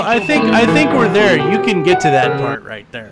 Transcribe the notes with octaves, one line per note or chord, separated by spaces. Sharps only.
E7
A2
E3
C2
B2
G4
F#5
C#3